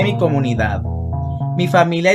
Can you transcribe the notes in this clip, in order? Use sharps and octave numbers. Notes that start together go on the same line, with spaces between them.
A#2 C#3 A#3
C#3
E2
E2
C#3
C#3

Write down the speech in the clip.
y mi comunidad. Mi familia